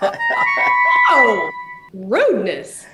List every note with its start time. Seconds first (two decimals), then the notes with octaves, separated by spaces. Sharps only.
0.19 A#5
0.33 B5
0.46 C#6
0.59 B5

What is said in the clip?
oh, rudeness!